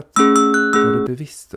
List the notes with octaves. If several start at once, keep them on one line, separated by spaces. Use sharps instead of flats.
A3 C#4 G#4 E6
E6
F#6
A3 C#4 G#4 E6